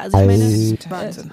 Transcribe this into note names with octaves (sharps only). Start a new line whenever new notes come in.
G2
A2
G#2
A2